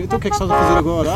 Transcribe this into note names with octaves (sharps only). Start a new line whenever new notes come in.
G4
G#4
G#3 C#4 F4 G#4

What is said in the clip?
Então o que é que estás a fazer agora?